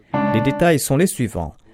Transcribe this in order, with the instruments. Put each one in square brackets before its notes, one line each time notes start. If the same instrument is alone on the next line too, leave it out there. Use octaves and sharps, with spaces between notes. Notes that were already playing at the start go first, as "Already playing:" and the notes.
[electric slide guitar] C#3 G#3 C#4 [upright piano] D4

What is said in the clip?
Les détails sont les suivants.